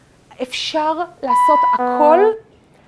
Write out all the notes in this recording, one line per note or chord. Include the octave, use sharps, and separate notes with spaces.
B5
B3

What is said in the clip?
אפשר לעשות הכל,